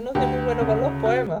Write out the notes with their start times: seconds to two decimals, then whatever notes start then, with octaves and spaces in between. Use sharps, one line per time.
0.15 D2 G4
0.61 C#3
1.06 F#4